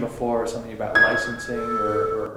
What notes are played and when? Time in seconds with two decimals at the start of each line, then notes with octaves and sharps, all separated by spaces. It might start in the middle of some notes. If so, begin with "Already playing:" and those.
0.95 G#6
1.51 A4